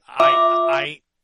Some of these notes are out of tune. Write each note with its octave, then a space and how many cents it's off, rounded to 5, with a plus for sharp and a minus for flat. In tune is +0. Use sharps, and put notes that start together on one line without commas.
F4 +0 E5 +0 D6 +0